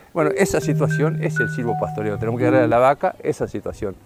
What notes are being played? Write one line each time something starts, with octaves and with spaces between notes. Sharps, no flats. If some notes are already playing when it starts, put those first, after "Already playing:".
G4
D#3
G6
F#6
F#5
A#2
D#4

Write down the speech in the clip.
Bueno, esa situación es el silvopastoreo. Tenemos que darle a la vaca esa situación.